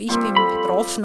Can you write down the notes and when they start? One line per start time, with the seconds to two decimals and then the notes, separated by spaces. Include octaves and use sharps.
0.08 F3 G3 A#3 C4
0.37 A4 B5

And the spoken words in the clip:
ich bin betroffen.